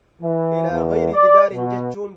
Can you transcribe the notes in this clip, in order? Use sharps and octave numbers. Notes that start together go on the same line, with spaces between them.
E3
E2
D5
B2